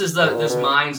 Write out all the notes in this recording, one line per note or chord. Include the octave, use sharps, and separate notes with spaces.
G#2
A#2
B2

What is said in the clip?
is the this mind's